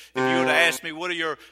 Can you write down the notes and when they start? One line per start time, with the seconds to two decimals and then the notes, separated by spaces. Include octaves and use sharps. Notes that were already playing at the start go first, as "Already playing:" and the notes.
0.16 C3